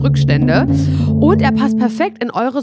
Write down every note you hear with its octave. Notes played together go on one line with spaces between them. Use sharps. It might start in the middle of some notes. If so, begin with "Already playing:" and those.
Already playing: D2 C#3 C#4
C4
B3
C4
F#2 D3 C#4
C4
A#3
A3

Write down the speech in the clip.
Rückstände. Und er passt perfekt in eure